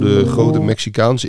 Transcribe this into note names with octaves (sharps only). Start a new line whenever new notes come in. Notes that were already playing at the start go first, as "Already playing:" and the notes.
Already playing: C3
A#3
D#3